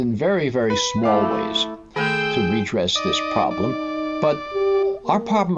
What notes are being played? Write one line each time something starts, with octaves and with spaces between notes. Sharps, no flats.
B4
A3 E4 F5 D6
D#3 A3 G#4 A4 G5 C6 E6 G6
D#4 D5 D#5
D5
G4
A#3